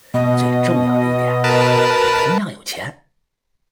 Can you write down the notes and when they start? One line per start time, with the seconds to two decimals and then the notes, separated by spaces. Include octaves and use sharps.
0.14 B2 D#5
1.44 A#4 B4 A5